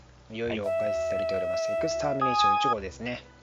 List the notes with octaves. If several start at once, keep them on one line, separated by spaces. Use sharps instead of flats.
E5
G#5 D#6